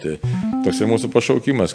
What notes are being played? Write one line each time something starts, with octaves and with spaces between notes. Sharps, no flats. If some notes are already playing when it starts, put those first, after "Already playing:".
B2
F#3
A3
C4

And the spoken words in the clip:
Tai Toks ir mūsų pašaukimas,